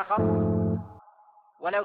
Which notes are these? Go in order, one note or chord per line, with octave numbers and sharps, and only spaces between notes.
F2 G#2 F3 A3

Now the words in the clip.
آخر. ولو